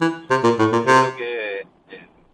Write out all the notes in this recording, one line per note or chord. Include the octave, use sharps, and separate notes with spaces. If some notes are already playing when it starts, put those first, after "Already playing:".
E3
C3
A#2
A2
A#2
C3